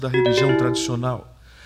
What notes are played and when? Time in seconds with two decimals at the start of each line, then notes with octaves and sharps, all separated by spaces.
0.14 F#4
0.26 D5
0.38 G4
0.49 E4